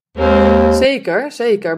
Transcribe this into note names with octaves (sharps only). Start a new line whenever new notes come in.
D#2 G#3 A#3 C4